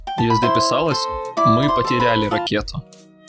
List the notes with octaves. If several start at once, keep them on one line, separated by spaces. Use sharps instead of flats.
G5
A5
B5
E4 C5 C6
A4 C5
E4 D5 D6
B5
C5 C6
A4 C5
B4 B5
F4 A5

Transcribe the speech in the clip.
везде писалось, мы потеряли ракету.